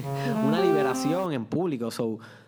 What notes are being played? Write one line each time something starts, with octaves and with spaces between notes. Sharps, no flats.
C#3
A3
G4
C4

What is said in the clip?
una liberación en público, so